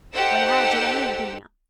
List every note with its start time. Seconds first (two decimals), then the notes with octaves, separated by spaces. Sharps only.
0.13 D#4 G4 A4 C5 F#5 E6